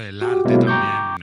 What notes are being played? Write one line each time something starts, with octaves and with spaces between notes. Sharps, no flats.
F#4 G4
B2 F#3 G#3 A#3 E4
G5 A#5 C#6 D6 G6